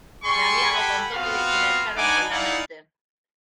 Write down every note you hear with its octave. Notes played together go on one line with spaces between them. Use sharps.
G3 G#4 D5 C6 C#6
G4 A4 F#5 G#5 B5
B3 C4 F4 F#4 F5
D4 D#4 B4 F#5 G#5 D6
D#4 E4 G#4 D5 F5 F#5